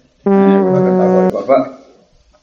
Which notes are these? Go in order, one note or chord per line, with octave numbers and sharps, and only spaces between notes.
G3
F#3